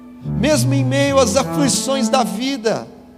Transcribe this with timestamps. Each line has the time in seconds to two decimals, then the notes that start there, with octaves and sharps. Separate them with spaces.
0.24 D2
0.56 B2
1.08 F2
1.43 E3
1.77 A3